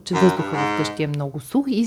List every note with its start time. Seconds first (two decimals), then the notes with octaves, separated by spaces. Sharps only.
0.14 F#2
0.34 G2
0.53 G#2